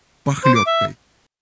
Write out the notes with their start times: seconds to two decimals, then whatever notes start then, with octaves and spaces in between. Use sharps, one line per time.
0.44 C5
0.55 D6
0.67 E5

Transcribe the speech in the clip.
похлебкой.